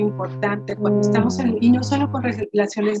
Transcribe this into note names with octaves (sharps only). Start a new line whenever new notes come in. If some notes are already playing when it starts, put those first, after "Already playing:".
Already playing: C3
C3 G#3
F#2
G#2